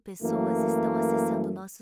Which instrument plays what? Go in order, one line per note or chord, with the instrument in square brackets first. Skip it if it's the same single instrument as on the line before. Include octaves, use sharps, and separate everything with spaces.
[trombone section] F#2 E3 A3 A#3